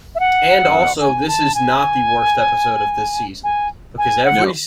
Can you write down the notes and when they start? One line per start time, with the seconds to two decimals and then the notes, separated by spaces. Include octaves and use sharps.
0.15 E5
0.20 F#5
1.01 G#5
1.28 A5
1.55 G#5
3.44 G#5
3.98 G#5
4.25 F#5